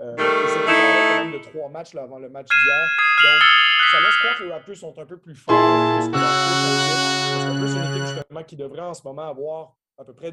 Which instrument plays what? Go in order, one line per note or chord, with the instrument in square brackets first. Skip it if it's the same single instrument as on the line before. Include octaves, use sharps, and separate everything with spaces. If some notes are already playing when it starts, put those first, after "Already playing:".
[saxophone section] D#3 G3 A3
A3 D#4 E4
[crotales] F6 G#6 C7 D#7 E7
D#6 G#6 C7
F6 C7 F7 F#7
D#6 E6 A6 C#7 G7
F#6 B6
F6
[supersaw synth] A#2 [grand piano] E4 G#4 C6 [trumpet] A5
[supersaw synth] C#3 F#6 [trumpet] F#4 [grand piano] E6